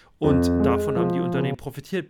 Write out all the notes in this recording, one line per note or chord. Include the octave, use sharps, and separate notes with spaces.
F2
G#3
F3
C#3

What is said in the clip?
und davon haben die Unternehmen profitiert.